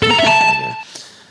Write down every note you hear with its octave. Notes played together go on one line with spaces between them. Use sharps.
A4
A#5
E5
A5